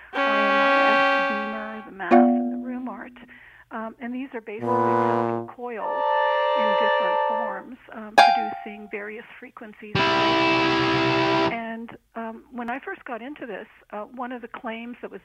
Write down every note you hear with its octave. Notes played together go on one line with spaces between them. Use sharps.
C#4 G4
B3 F4 D5 F5 F#5
A#2 B3
A4 C5 D5 A5 A#5
F5 G5 G#5
G3 E4